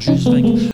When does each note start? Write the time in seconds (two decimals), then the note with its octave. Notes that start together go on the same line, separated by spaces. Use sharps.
0.07 C3 C#4 D#4
0.11 F3
0.26 A3 B3
0.44 G#3 A#3